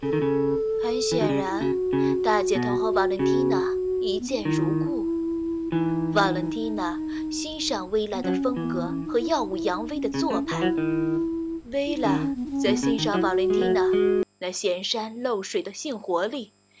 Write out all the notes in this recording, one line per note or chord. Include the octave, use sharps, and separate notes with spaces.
C#3 A4
D#3
C#3
E3
D#3 F#4
C#3 G#4
E4
C#3 F#4
C#3
B2
C#3 F#4
B3
C#4
D#4
D#3 E4
E3 D#4
B3
F#3 C#4
E3 B3
C#4
D#4
E4
D#4
E4
D#4
C#4
C#3 C#4
A3 C#4
E4
E3
F#3 E4
D#3
E4
D#4
D#3 C#4
C#4
B3
D#4
C#4
B2 B3
C#3 C#4
D#3 D#4
F#3 E4
F#4
G#3
F#3
G#3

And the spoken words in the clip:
很显然，大姐头和瓦伦蒂娜一见如故。瓦伦蒂娜欣赏薇拉的风格和耀武扬威的做派，薇拉则欣赏瓦伦蒂娜那显山露水的性活力